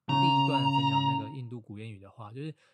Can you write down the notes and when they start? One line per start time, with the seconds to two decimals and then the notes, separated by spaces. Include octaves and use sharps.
0.09 C#3 A#5